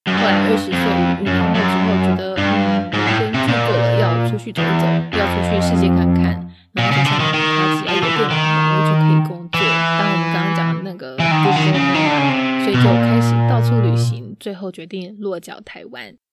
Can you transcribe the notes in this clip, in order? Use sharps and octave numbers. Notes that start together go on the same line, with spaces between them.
F#2
G2
F2
F#2
F2
F#2
G2
G#2
A2
C3
A#2
E2
F2
A#2
C#3
D3
D#3
D#3
F3
E3
D3
D#3
E3
E3
D#3
D3
D#3
C#3
D#3
D3
C#3
C3
B2
A#2